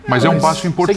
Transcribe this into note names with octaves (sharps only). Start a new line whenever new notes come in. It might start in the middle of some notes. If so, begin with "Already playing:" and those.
G3 G#4 C#5 E5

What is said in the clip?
Mas é, é um passo importante.